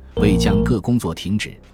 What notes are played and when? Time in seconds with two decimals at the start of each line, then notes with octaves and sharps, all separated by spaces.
0.17 A#1 A#2 F3 A#3 A#4
0.51 A#4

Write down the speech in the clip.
未将各工作停止。